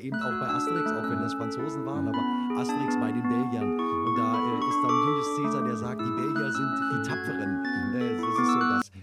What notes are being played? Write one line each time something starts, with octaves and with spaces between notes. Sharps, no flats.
A3 F#6
E6
F#4
D4 E6
A4
F#6
A3
C#4 E6
C#4
A4
E4
C#4
C#4
B3 B5
B3
G#4
D4 A5
B3
B3
B3
B3
G#4
E4 C#6
B3
C#6
B3
A4 B5
D4
C#6
D4
A4 D6
A4
D4
A3
A3
G#4
E4 E6
A3
A3 F#6
C#4 E6
C#4
F#6
A4
F#4 G#6
C#4
C#4
B3 A6
B3
A4
E4 C#6
B3 D6
E6
B3 F#6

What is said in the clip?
eben auch bei Asterix, auch wenn das Franzosen waren, aber Asterix bei den Belgiern. Und da äh, ist dann Julius Caesar, der sagt, die Belgier sind die Tapferen. Das ist so das.